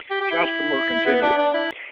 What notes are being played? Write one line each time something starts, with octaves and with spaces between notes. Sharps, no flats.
G4
G4
E4
B3
D4
D4
E4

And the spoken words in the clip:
Jaskamoor continued.